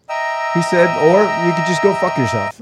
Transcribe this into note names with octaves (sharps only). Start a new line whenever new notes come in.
D#5 E5 G5 A#5 E6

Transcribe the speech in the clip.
he said, or you could just go fuck yourself.